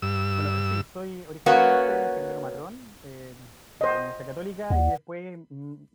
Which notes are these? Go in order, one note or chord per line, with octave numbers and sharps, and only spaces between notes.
G2 E6
A#3 B3 C#4 F#4
C5 D#5
D#2 D5 F#5